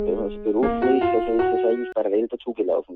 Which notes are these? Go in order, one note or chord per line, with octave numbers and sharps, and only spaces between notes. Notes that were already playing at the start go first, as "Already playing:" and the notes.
Already playing: G#3
A#3
F#4
F4
F#4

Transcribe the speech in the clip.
Gell? Also beruflich, also ist es eigentlich parallel dazugelaufen.